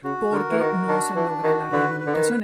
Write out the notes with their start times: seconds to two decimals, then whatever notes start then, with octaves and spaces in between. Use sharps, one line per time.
0.04 C#3 F#4
0.32 D3 A#4
0.51 E3
0.60 D#3 F#4
0.88 D#3 D4
1.15 E3 D4
1.44 D#3 F#4
1.72 D3 B4
2.00 B4
2.06 D3
2.14 D#3